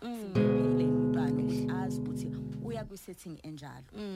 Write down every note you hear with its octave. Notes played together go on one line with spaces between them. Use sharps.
D2 B2 G#3